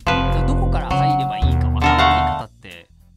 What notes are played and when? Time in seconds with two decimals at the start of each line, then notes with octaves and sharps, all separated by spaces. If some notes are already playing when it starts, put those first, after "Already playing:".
0.07 F1 F3 B4
0.91 C#3 F#3
1.42 D#2 B2
1.81 D3 A4 A#4
1.98 A3 F5 F#5